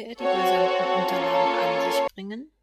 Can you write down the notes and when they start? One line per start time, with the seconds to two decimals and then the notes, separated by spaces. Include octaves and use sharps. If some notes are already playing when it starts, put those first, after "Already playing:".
0.20 C4 F#4 A4 C#5
0.64 C#5
1.08 A#3 C#4 F4 A4